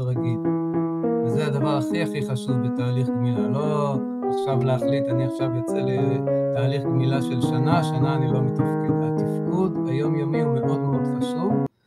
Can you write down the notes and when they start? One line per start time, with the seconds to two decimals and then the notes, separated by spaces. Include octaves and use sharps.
0.16 E3
0.45 E3
0.74 E3
1.03 A#3
1.32 G#3
1.61 D#4
1.90 G#3
2.19 G#3
2.48 B3
2.78 B3
3.07 B3
3.36 G#3
3.64 G#3
3.94 B3
4.22 G4
4.52 A#2
4.81 C#4
5.10 E4
5.39 E4
5.68 G3
5.97 C#3
6.27 C#4
6.55 C#3
6.85 E3
7.14 B3
7.43 D#3
7.72 D#3
8.01 D#3
8.30 G#3
8.59 D#3
8.88 D#3
9.17 G#3
9.46 E3
9.75 E3
10.04 E3
10.34 A#3
10.63 C#3
10.92 B3
11.21 B3
11.50 C#3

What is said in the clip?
רגיל. וזה הדבר הכי הכי חשוב בתהליך גמילה. לא עכשיו להחליט, אני עכשיו יוצא לתהליך גמילה של שנה, שנה אני לא מתפקד. התפקוד היומיומי הוא מאוד מאוד חשוב,